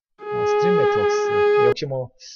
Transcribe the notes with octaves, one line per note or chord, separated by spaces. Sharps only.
G#4
G#4